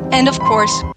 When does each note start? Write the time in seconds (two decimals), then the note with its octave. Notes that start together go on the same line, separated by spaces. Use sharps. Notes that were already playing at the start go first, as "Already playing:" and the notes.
Already playing: E2 C3 D#3 G3 C4
0.12 C6
0.40 B5
0.45 C6